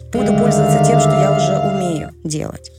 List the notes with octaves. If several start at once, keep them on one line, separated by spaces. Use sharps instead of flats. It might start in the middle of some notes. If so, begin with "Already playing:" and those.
D3 D#3 G3 G#3 G4 D5 E5 F5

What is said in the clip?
буду пользоваться тем, что я уже умею делать.